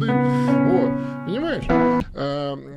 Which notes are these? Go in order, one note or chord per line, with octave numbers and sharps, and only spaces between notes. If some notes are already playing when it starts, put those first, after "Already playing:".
Already playing: C#3
B3
C#4
E3 B3